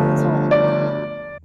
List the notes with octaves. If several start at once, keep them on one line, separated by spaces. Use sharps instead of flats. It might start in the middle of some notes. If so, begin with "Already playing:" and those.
Already playing: G1 G2 F3 A3 D4 A4
D5